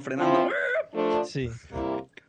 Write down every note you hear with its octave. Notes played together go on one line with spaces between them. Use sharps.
F3 C4 E4
F3 A3 D4
C3 G3 A#3 E4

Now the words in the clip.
frenando. Sí.